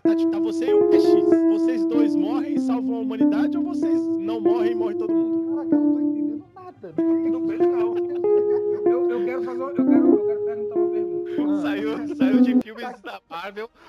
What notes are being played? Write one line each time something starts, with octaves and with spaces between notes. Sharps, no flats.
E4
G#4
F4
E4
F4
E4
D4
C4
D4
E4
F4
E4
D4
E4
F4
G#4
F4
C4
D4
E4
F4
G#4
F4
D4
C4
B3